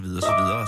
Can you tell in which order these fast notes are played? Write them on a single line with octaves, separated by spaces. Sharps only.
D#5 E5 D6